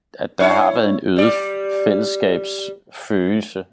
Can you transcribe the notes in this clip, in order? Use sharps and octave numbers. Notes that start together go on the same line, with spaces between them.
D4 E4 C#5
G3 D5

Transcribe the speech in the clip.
at der har været en øget fællesskabsfølelse.